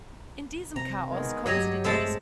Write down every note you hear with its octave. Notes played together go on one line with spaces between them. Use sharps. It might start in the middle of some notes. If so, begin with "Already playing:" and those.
C3 A#5
D#3 G#3 B3
G2 F#3 G4 C#5 D#5 A#5
G#3 A3 C4 E5 A5